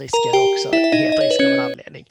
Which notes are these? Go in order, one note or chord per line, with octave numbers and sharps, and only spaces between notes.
A#4 A#5
G4 G5
E4 E5
E5
D#4 D#5
D#5
C#5
B4
C#4 C#5